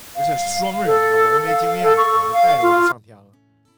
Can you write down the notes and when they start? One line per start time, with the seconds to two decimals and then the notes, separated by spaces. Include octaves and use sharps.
0.16 F5
0.86 A4
1.47 F5
1.83 A4
1.97 C#6
2.33 F5
2.62 F4